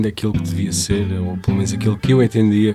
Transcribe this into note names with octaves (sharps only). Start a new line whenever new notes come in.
F#2 E3 B3
F#2 F#3 A3
A2 G3 C4
C3 F#3 C4